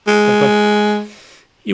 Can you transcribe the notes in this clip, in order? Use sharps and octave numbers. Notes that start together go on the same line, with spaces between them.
G#3